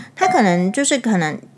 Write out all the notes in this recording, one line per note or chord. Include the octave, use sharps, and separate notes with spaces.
F#5